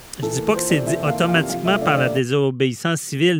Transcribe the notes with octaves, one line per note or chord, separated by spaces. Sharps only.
E3 A4
A#3
F4 C5
C3 D5
E3 E5
A#3
F5
F4
F5
C3
F3 F5
A3 E5
D3 D5
D3 D5